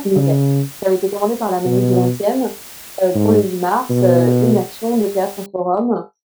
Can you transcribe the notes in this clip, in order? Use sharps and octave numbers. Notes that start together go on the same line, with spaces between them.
C#3
B2
G#2
B2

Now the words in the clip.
Mmh. Ok. Ça avait été commandé par la mairie du 20e euh, pour le 8 mars, euh, une action de théâtre forum